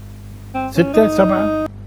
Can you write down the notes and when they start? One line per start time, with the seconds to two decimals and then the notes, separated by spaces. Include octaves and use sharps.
0.54 C4
0.75 C#4
0.94 D#4